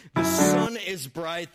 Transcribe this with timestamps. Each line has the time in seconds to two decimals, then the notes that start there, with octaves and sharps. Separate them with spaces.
0.16 F#2 E4
0.38 D3 F#3 A3 D4